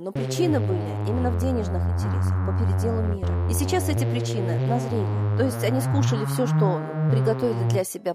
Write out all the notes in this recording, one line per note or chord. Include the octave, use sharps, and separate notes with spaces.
C#3
C3
G#2
F2
G#2
F#2
F2
F2
F#2
A#2
C3
G#2
A#2
C3
G#2
A#2
C3
C#3
D#3
C3
A#2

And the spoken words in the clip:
но причины были именно в денежных интересах, по переделу мира. И сейчас эти причины назрели. То есть они скушали все, что приготовили для себя